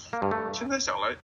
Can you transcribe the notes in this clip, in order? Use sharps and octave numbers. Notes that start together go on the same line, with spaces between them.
A#3
G2
A3